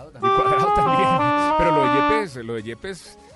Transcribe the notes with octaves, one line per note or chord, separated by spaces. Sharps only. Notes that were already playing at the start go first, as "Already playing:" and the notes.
G4
G4
G#4
C4
D4
D#4
D4